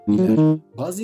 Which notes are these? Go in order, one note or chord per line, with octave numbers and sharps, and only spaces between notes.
G#2
F#3
A2
D#3